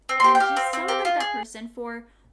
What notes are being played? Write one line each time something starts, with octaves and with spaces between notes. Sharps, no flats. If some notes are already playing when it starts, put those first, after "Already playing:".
C4
G4 C6
G5
G4 F5
C4
C4
G4
F4
G#4